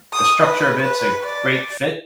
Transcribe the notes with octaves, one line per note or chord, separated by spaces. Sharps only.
D#6
B4
B4
D5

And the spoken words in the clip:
the structure of it's a great fit.